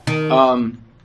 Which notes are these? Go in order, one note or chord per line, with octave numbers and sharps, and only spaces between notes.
D#3